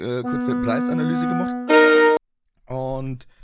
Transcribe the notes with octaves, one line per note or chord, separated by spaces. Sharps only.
B3
D#4 A#4